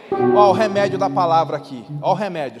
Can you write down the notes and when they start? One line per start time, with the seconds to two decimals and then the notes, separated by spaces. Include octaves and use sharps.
0.12 G4
0.19 B2 F#4
0.47 A2
0.76 C#3
1.89 D3